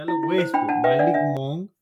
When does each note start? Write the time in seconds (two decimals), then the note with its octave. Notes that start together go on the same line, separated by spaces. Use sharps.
0.08 E4
0.23 E4
0.38 C5
0.54 D4 G5 B5
0.69 D4 F#5 A5
0.84 B4 E5 G5
0.99 D4 D5 F#5
1.14 D4 E5